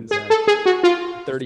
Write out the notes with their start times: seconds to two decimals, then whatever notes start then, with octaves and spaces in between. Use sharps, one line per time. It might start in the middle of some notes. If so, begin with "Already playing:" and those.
0.11 G#4
0.30 A4
0.48 G#4
0.66 F#4
0.83 F4